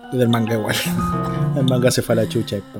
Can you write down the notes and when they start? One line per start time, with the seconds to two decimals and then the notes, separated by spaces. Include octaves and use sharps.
0.03 F#5
0.30 C4
0.47 G#5
0.85 F3
0.98 D#6
1.12 C2
1.36 D3
1.60 F3
1.75 E6